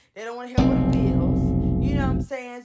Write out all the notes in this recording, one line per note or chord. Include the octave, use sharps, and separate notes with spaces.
F1 B1 C4